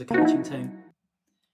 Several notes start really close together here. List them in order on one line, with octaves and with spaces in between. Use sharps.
A#3 F#4 D#4 F3 E4